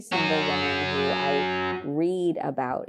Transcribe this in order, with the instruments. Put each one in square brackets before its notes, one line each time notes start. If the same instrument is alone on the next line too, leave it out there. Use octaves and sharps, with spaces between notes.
[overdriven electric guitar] C#4 F#4